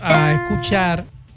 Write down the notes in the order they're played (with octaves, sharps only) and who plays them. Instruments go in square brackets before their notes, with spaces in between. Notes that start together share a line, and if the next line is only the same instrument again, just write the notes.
[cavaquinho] D#4 F4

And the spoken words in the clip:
a escuchar.